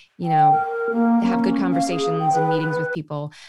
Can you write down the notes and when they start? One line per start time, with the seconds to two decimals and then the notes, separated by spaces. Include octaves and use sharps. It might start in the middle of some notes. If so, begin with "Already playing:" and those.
0.23 G5
0.51 A#4
0.91 A#3
1.22 C#4
1.73 F5
1.89 G#4
2.19 G5
2.33 B4